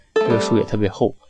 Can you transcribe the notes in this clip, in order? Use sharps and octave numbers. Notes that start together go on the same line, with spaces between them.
G3 A3 C4 A4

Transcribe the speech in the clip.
这个书也特别厚，